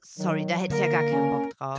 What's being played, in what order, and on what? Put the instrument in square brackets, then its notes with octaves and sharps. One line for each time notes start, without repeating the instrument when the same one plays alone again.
[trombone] D#3 [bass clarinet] F#3
[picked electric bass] D3 [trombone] A#3 [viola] A#4
[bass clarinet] C#4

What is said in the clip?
sorry, da hätte ich ja gar keinen Bock drauf.